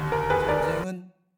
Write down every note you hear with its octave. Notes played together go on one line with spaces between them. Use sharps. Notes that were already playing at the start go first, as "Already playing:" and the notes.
Already playing: D#2 D3
A#4
G#4 B4
A#4 D5